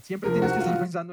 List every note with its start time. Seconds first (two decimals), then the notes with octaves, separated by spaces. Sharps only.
0.24 C3 F3 A#4
0.42 F#4
0.60 F4